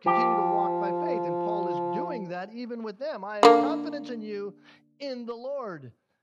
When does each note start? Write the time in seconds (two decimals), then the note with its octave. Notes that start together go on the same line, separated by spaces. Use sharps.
0.06 F3 G4
3.43 D3 A#3